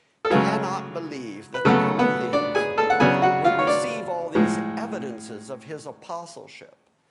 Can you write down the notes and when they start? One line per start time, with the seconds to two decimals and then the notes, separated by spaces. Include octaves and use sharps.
0.25 A4
0.30 C#3 F#3 G#3 A3 F4 G#4
1.54 B4
1.65 C#3 F#3 A3 B3 A4
1.99 B3 B4
2.33 D4 D5
2.55 G#4 G#5
2.78 A4 A5
2.90 F#5
3.00 C#3 F#3 B3 D4 G#4 G#5
3.22 F#4 F#5
3.44 F4 F5
3.59 C#5
3.67 D4 D5
4.35 A2 F3 G#3